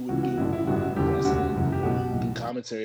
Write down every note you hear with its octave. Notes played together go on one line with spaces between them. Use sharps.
C#2 C#3 E3 F#4
F#4
A1 G2 D3 E4
E4
A1 G2 D3 F#4
E1 E2 D3 G4
E1 D2 D3 F#4
F#1 F#2 C#3 E3
G4
B1 B2 F#4
B1 A2 E3